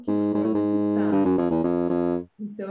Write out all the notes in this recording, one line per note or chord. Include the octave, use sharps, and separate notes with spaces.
G#2
G#2
A2
G#2
G2
F#2
F2
E2
F2
F2